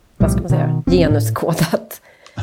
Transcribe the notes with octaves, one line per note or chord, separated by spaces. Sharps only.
B1 A2 F3 G3
B2 D#3
F1 C4 C#4
A2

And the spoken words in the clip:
vad ska man säga, genuskodat.